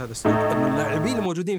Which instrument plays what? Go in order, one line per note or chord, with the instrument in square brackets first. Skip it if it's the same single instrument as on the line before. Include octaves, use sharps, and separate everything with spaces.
[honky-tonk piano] A2 D#4